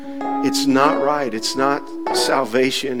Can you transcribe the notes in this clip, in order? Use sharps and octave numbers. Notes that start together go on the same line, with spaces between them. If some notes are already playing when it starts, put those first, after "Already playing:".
Already playing: C#4
G#4
C#5
E4
F#4 A4
E4 B4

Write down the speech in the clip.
It's not right. It's not salvation.